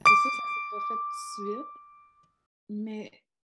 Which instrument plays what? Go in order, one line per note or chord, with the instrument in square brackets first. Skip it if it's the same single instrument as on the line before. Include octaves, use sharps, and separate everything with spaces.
[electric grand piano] D6 D7